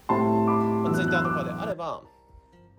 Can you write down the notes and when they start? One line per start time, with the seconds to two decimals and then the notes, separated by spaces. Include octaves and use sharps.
0.09 A2 G3 C4 A5 C6
0.47 B5 D6
0.86 F#2 E3 B3 D4 E6
0.94 F#6
1.01 E6
1.08 F#6
1.15 C6 E6
1.25 D6 F#6